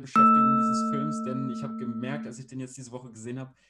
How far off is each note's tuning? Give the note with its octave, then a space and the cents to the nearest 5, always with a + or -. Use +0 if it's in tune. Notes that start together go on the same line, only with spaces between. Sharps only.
A3 +30 E6 +0